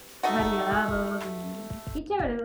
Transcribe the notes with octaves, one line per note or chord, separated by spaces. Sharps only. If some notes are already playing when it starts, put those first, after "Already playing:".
A3 D#4 F#4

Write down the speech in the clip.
variados y, y chévere.